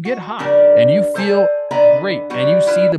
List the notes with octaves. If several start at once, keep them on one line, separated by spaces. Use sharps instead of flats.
F#4
C#3 F3 G3 D4 A#4 D5
A4 C5 D5 F#5 G#5 A5
D3 B3 D5 D#5 G#5 A#5
F#3 G3 B3 F#4
D4 E4 F4 B4